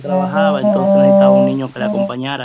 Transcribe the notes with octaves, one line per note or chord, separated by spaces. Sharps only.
F#3
G3
G#3
G3
F#3
G3
G#3
G3